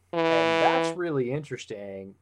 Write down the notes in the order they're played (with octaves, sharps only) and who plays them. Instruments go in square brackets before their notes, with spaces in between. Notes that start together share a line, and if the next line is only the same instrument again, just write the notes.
[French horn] E3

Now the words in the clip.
And that's really interesting.